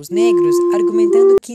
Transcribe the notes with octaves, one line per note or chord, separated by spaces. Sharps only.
F4
F4
G4